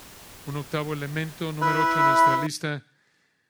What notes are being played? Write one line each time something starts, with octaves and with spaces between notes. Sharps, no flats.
E4 B4 E5 B5